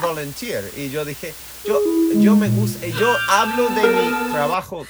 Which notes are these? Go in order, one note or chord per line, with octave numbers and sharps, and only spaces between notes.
G#4
E4
G#3
A#2
D6 F6 G6
B3 A5 E6
A#4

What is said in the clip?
volunteer. Y yo dije, yo, yo me gusta, y yo hablo de mi trabajo